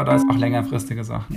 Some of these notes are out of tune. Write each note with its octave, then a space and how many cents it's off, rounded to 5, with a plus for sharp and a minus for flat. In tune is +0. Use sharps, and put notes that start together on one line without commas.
C#4 -45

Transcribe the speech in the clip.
oder ist es auch längerfristige Sachen?